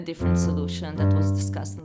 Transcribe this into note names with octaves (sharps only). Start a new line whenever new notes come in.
F2
G2